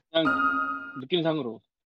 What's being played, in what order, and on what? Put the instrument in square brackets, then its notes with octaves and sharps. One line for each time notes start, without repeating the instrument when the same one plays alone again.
[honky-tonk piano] D#6 F6